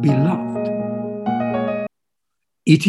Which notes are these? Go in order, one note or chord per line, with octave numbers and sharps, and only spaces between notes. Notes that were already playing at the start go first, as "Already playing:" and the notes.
Already playing: A#2
F#3 D#5 G#5
A#2 D#5
G#3 D#5
A#2
G#3
A#2 F#5
D#5
G#3 C#5
D#5